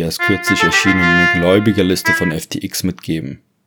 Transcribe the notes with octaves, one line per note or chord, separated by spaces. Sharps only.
F4
F4
A4
G4
F4
F4
E4